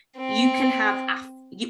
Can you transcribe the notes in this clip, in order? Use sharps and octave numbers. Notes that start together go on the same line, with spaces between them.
C4